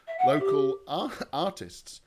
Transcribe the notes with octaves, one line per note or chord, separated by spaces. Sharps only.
E5
F#5
E5
G4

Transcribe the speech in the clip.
local ar- artists.